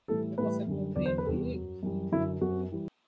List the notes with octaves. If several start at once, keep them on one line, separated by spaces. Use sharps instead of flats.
A2 E3 G3 A4
A2 E3 G3 B4
F#2 D3 G3
E2 D3 F#3 D5
C5
B4
E2 C3 G3 A4
F#2 F#3
F#2 E3 G3
F#2 D3 F#3 E4
F#2 F#3 F#4
E3 G3